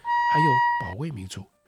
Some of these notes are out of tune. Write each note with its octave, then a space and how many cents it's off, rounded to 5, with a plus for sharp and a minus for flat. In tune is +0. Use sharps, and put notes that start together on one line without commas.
A#5 +40